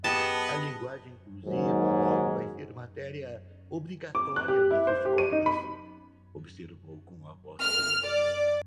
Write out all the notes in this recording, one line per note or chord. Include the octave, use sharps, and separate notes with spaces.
B3 G4 G#4 D#5 F#5 A5
D#2 G#2 D#3 F#3
D6
F#6
G4
E4
C5
G4
D#7
D#4
B5
F6
D5